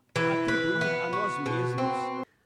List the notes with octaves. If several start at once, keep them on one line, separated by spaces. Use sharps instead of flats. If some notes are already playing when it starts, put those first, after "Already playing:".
E3
B4
B3
F#4
B2
C4